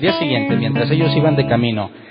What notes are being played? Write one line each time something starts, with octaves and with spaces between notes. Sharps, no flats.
E4
D4
C#4
C#3 G3 A#3
A#3 D4
C#2
C#4 E4
C#2